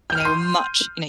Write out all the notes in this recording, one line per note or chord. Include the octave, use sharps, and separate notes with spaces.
G6
F6
D#7
C6